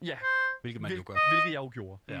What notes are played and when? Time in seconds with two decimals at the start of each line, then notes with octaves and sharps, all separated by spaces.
0.22 C5
1.16 D#5